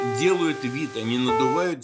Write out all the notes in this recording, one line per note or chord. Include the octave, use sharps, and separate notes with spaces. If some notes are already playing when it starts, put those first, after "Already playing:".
Already playing: G4
A4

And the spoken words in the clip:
делают вид, они надувают